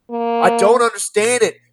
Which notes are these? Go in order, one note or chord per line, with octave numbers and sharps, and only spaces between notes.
A#3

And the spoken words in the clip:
I don't understand it.